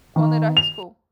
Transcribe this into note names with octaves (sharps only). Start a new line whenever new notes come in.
D#3
F7